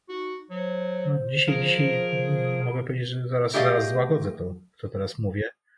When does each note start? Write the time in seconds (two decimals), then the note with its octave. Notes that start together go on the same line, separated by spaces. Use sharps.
0.09 D#4 F#4
0.50 F#3 C5
1.48 F3 G#4 A#4
3.54 A3 G4 G#4 D5 D#5 F5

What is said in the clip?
no, dzisiaj, dzisiaj mogę powiedzieć, że zaraz, zaraz złagodzę to, co teraz mówię,